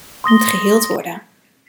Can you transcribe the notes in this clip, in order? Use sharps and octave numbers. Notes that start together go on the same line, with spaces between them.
C6 D#6 A#6 G7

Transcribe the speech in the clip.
moet geheeld worden.